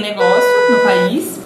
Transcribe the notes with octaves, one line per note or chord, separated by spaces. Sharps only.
B4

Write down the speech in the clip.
negócio no país